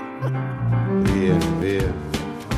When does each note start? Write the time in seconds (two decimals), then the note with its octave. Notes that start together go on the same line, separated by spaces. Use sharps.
0.19 C3
0.57 A#1
0.88 G3
1.29 E3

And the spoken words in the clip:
Vieni, via,